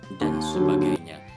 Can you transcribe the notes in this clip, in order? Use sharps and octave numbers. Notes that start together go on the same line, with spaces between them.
D#2
D3 F#3